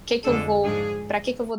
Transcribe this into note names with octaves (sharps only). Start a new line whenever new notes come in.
F2 D3 G#3 D4 A4
G#2 F3 G#3 D4 G#4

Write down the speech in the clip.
que que eu vou, para que que eu vou